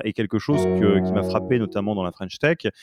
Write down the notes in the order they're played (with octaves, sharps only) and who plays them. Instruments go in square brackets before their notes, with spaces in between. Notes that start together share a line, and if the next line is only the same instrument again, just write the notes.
[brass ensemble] F#2 [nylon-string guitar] E4 F#4 A#4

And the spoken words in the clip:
Et quelque chose qui m'a frappé, notamment dans la French Tech,